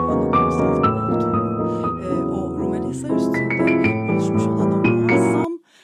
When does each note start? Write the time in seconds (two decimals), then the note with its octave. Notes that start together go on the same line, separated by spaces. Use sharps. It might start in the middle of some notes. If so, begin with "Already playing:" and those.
Already playing: E2 C#6
0.08 C#3 F#3 A#3 D#4
0.33 E2 D6
0.58 C#3 F#3 A#3 D#4
0.83 A2 E6
1.09 F3 A#3 D#4
1.33 A2 D#6
1.59 F3 A#3 D#4
1.83 E2 D#6
2.08 C#3 F#3 B3 E4
2.33 E2
2.58 C#3 F#3 B3 E4
2.84 C3
3.09 F3 G#3 C4 E4
3.34 C3 B6
3.50 C#7
3.59 F3 G#3 C4 E4
3.67 D7
3.84 A2 D7
4.09 E3 G3
4.34 A2
4.59 E3 G3
4.84 A#2 D#7
5.09 F#3 A#3 C#4 E4 C#7